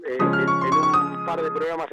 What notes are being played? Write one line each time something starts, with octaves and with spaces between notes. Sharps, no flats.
C#3 F3 G#3 C#4 D#6
F6
C#6
C6
C#6
C#6
D#6